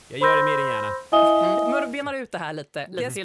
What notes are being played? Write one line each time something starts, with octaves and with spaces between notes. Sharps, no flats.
C5 B5 C6 E6 G6 A#6
E4 D#5 E5 G#5 D#6 G7